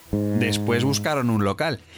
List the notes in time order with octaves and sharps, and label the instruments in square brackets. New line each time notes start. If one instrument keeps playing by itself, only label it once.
[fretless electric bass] G#2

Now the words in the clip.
Después buscaron un local